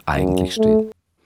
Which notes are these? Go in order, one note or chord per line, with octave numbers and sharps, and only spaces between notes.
F#2
A3